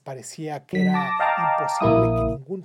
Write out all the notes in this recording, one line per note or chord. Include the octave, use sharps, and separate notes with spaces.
F#3 B6
A5 D6 A#6
D#5 F5 G5 A5 A#5 D6
A#1 A#3 E4 D#6